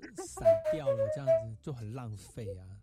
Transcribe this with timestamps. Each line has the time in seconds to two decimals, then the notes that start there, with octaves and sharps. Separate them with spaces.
0.45 E5
0.65 D#5
0.86 C#5
0.97 C#5
1.06 D#5
1.26 E5